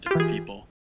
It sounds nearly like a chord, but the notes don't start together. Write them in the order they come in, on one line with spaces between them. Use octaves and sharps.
F4 G4 E3 G#4